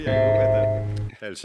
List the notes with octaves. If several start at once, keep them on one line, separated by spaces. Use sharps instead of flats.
G#2 C3